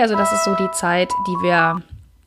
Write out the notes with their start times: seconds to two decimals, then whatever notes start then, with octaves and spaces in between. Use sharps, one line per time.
0.14 E5 B5
1.11 B5
1.35 C#6
1.58 D6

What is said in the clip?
Also das ist so die Zeit, die wir